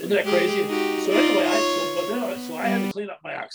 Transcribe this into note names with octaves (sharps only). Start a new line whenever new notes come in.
G#3 G4 G#4
D#4 F#4 G4
D#4 F4 D5
F4 C#5
B3
G3 B3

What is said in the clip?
Isn't that crazy? So anyway, I, so, but then, I, so I had to clean up my act.